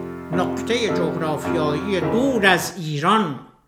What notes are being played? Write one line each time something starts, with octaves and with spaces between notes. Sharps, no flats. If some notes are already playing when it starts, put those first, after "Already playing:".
Already playing: F2 C3 F3 A4
F2 C3 F3
F2 C3 F3 A4
F2 C3 F3
D#2 C#3 E3 A#4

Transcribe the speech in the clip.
نقطه جغرافیایی دور از ایران